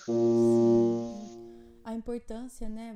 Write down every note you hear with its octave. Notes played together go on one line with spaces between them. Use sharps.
A#2